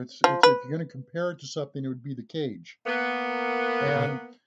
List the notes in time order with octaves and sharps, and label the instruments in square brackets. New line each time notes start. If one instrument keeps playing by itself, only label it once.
[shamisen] F3
B4
[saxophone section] A#3 B3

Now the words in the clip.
It's it's if you're going to compare it to something, it would be the cage. And